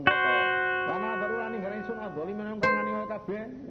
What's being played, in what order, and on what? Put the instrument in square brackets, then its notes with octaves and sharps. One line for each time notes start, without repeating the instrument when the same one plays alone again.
[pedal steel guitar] F#4 C5
[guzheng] C5